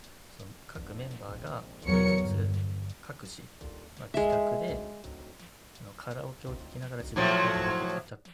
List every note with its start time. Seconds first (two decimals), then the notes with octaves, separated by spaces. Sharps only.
1.86 E2 F#3 A#4 C#5 C#7
2.20 G1
4.14 G#3 E5
7.16 A2 F3 F#3